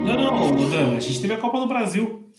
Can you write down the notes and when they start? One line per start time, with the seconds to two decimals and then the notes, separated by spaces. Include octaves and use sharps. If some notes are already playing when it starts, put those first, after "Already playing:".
Already playing: D#2 D#3 A#3 C#4 D#4 F#4
0.18 F4